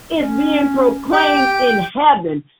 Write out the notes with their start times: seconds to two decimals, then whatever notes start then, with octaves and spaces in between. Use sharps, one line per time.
0.19 C#4
1.13 G4 G5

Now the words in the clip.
is being proclaimed in heaven,